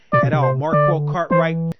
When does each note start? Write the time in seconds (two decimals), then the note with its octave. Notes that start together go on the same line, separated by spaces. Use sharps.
0.13 B2 D5
0.23 B2
0.33 C3
0.42 C5
0.72 D3 D5
1.31 E3 C5